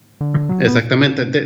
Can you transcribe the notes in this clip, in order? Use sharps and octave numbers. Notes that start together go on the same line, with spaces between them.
D3
F#3
B3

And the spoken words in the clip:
Exactamente.